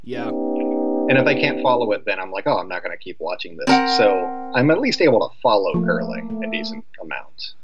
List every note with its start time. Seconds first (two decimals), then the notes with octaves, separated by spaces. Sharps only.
0.14 B3 C#4 D#4 G4
3.67 C4 A#4 F#5
5.74 F3 A3 A#3
6.30 A3